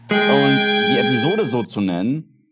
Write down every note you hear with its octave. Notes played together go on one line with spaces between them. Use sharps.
G#3 G5 G#6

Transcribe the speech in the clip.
Und die Episode so zu nennen,